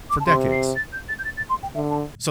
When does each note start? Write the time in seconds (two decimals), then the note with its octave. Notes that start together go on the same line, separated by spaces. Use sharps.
0.10 D6
0.20 A5
0.26 C3 C6
0.52 C7
0.76 A6
0.93 G6
1.09 A6
1.19 G6
1.25 A6
1.37 A6
1.49 C6
1.63 G5
1.74 D3 E5
1.90 A5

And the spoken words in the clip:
for decades. So